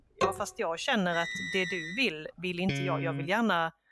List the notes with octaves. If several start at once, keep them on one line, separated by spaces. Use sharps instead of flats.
F#4 C5
A#6 B6
C#3